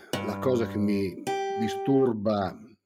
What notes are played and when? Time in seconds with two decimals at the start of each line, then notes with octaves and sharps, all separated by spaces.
0.13 G2
1.27 G4